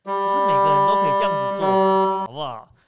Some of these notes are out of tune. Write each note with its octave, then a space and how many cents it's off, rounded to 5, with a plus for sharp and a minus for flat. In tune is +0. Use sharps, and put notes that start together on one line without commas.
G3 +10
G3 -35